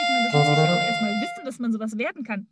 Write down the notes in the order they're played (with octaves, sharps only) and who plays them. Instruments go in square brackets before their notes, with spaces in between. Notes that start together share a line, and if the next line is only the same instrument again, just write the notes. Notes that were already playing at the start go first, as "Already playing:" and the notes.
Already playing: [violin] F5
[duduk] D3 [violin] F5
[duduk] D3
D#3
F3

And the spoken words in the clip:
Ich meine, das muss ich ja auch erstmal wissen, dass man sowas werden kann.